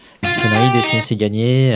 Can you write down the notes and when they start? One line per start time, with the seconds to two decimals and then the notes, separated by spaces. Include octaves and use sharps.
0.24 F4
0.38 F4
0.54 G4
0.83 D#4